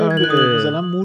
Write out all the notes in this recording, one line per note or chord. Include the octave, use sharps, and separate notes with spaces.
G#6
F#7
F#6
D#6
F#7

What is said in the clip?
آره. مثلا مو